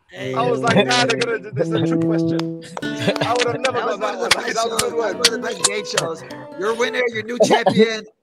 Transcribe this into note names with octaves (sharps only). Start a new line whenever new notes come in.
C3
E3
A3 D4
G#2
D#4
F#2
B3
B4
C5
B4
F#2
D4
C#4
A4